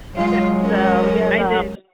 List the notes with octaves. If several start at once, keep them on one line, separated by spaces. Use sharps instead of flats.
F#3 G#3 F4
C#4 A#4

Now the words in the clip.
So yeah, I did.